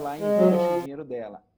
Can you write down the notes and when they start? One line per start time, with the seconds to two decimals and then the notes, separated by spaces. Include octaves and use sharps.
0.19 G#3
0.37 F#3
0.49 F3